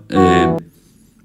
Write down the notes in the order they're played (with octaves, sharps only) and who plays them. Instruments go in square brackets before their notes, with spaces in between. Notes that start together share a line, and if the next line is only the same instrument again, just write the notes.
[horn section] G2 E3 F#4